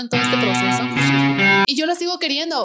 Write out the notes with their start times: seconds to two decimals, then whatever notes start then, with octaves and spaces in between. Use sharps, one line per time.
0.14 B2
0.97 C#3
1.39 G3